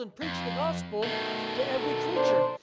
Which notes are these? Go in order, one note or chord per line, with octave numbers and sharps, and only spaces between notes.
F2
B2 D#3 A3
A4
D4 C5